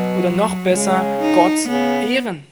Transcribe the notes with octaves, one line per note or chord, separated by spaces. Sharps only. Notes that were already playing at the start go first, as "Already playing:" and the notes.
Already playing: B2 F#3
C#3 G#3
D#4
C#3 B3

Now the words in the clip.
oder noch besser Gott ehren